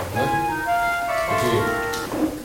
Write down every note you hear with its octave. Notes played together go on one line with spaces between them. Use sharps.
E4 F4 A#4 G#5
D#4
F5
D5 E5 B5 C#6 D6
D3 F4 F5 A5 C6 C#6
C4 D4 E4 A#4